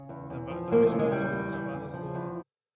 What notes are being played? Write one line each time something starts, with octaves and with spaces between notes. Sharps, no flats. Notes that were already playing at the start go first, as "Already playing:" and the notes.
Already playing: C#3
E2
E2
F3
E2 A#3
A3
C#3
G#3
E2 G3
E2
E2
C#3
F3
E2